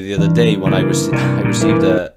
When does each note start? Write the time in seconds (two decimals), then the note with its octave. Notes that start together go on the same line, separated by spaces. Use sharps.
0.18 G2 E3
0.66 C#3 E3 A#3
1.12 G2 C3
1.44 A#2
1.60 E3 A#3
1.68 A#2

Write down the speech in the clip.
the other day when I, rece- I received a,